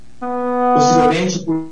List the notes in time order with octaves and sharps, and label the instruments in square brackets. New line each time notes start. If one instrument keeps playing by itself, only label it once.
[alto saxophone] B3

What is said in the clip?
possivelmente